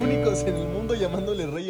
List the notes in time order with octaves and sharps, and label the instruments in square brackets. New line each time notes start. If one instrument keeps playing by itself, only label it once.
[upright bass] B1 [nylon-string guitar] D3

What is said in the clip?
únicos en el mundo llamándole rey